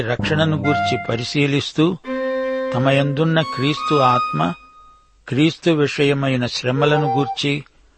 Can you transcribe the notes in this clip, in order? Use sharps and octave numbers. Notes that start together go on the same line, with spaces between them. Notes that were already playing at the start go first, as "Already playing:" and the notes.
G2 D#3
F5
C4
C#6
D#6
A#4
G5